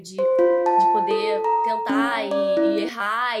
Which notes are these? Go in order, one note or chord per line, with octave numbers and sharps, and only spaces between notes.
C5
F4
A5
A4
A#5
C#4
D5
E4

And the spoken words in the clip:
de, de poder tentar e, e errar